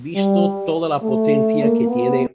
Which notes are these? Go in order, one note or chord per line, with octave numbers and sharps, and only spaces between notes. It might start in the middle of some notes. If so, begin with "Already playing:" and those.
G3
A3
A#3
B3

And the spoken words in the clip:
visto toda la potencia que tiene